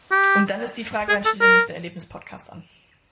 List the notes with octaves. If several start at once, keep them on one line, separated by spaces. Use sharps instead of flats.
G4
G#4
A4
A#4